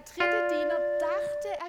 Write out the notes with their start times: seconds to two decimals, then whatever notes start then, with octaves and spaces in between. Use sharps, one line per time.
0.20 F4 D5